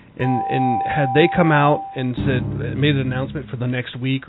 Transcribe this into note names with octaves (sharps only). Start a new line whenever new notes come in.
G5 B5
C#2 G#2 G3 D4